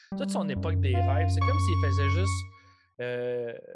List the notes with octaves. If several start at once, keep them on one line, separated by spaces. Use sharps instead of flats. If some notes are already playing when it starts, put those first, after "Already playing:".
G3
F#2
F4
C#6